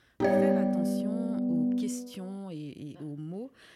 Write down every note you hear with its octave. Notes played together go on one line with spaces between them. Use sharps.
G3 B3 D#4 G4 C#5